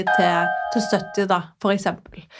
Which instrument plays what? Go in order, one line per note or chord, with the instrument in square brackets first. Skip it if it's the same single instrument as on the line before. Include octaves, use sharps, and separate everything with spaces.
[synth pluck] D#5 F5 F#5 G#5 G6